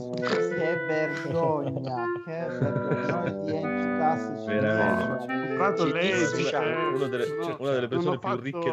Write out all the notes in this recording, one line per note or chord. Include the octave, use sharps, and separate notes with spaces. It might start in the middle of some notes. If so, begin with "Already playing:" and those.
Already playing: B2
B4
F3 A4
B4
E3
F4
B2 F3
G3
G2
B3
A2
A3
A3
B2
C3 C4
A4
E3
B4
A4
A4
F4
G4
A4